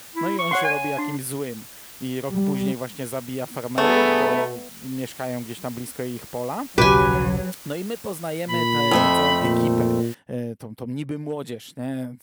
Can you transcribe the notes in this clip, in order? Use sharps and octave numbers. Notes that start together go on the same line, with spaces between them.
E4
C#6
C#5 F#5 C6
G#5
D4 C6
G3
G2 A3 B3 G#4 A4 A#5 B5
D#1 B1 C#3 F#3 G4 B4 G#5
A#2 B5
F2 A3 C5
A#2